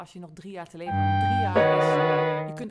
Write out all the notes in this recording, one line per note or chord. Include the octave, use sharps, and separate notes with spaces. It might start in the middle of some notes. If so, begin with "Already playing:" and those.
G2 G5
D#3 F#4 B4 C#5 D#5